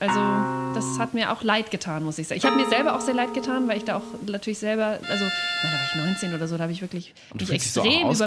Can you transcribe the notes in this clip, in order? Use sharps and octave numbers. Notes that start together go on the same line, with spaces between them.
C3 C4 F#4 A#5
A#3 G#4 A4 A#5 D#6
F5 A5